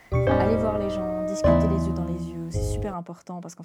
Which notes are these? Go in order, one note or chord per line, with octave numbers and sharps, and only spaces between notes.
D#2 B2 G3 D4 G4 C#6 C#7
E1 A2 G3 B3 C#4 D#4 C5
D#2 C#3 E3 A3 B3 E4 D5 C6
D1 G1 G#2